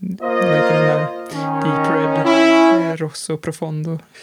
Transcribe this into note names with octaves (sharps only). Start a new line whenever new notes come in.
A#3 F4 C5 D#5
D#3 C#4
C#4 E4